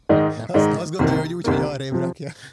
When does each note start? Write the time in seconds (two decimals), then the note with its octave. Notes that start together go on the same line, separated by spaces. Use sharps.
0.09 G#2 D#3 G#3 D#4
0.54 G#2 D#3 G#3 D#4
0.99 C2 C3 D#3 A#3
1.44 C2 C3 D#3 A#3
1.92 C3 F3